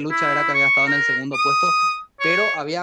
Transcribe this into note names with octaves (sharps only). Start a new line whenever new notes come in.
E4
C#6
A#4
D#6
C#5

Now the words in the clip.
lucha era que había estado en el segundo puesto, pero había